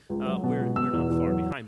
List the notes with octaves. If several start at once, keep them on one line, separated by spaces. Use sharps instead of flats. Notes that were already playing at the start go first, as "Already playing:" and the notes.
C#2
F#3
B2
C#2
B2 E6
E2
E2
F#3